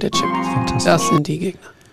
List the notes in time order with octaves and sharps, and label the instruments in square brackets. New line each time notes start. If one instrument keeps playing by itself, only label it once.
[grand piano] G2 F3 C4 G4 C5 [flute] C#6
[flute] C6
A#5
G#5
[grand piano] A#3 D#4 A#4 F5 [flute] C#6